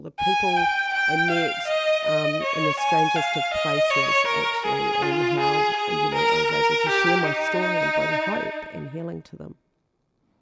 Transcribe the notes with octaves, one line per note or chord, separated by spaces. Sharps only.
G#5
G5
G5
F5
D#5
D#5
C#5
G#5
F5
D#5
C#5
A#4
G#4
F4
G#4
G#4
A#4
A#4
G4
D#4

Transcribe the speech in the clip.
The people I met um, in the strangest of places, actually, and how, you know, I was able to share my story and bring hope and healing to them.